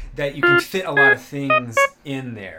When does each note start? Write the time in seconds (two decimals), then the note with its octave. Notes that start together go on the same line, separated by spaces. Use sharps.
0.43 F4
0.97 G#4
1.50 D#5
1.77 C#5